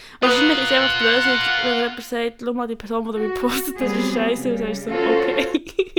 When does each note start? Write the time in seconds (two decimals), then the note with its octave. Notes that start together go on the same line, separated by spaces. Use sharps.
0.23 F4 A#4 B4 F#5 D#6
3.15 F#4
3.77 F#3 G3 B3 C4 G#4
4.33 C#3 G3
4.89 C#4 F4 F#4 A4 C5 C#5